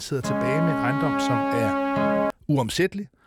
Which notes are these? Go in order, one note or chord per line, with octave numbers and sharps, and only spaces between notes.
G#3 C#4
G#3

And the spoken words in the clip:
sidder tilbage med en ejendom, som er uomsættelig,